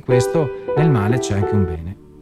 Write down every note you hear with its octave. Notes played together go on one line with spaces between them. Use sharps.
G4 B4
B4
F#4 A4
E4 G4
F#4 A4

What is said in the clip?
questo nel male c'è anche un bene.